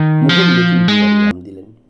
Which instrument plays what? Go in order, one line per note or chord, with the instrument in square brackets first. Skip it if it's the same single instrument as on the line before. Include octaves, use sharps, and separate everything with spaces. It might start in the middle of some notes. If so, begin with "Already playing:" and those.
Already playing: [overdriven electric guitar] D#3
F3
G#3